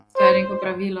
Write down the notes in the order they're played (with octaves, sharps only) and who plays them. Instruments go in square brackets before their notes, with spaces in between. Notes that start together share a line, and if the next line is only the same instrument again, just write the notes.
[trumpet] C5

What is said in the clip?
To je neko pravilo.